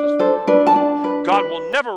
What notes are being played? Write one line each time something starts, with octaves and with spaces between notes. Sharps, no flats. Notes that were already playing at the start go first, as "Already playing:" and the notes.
Already playing: D4
A4 C5
D4 B4
A5
D4
B4
B4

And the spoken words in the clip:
His faithfulness. God will never